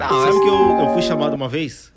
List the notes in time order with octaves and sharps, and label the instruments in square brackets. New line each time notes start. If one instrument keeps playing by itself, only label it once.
[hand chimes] G4 C6
G4 C6
G#5
C#4
G#5
A#3 G5
D#5
A#3 C#5
D#5
F4
A#3